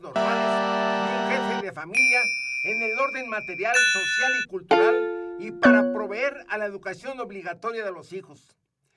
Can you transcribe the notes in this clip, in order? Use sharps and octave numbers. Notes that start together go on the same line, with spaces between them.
G3 A#3 D5 E5 F#5 A5
D7 D#7
F#6 A6 E7
F4 A4 F5
B3 C#5 F#6